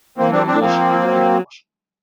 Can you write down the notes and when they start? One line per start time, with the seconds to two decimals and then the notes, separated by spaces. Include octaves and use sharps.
0.18 E3 A#3 C4
0.32 C4 D4
0.47 C4 D4
0.61 F3 A#3 C4
1.03 F#3